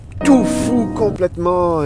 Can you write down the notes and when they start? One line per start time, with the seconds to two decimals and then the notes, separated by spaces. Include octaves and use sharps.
0.21 C#3 F#3 B3 D#4 E4 D#5
0.59 A#2 G3 C4
0.97 C3 F3 A3 D4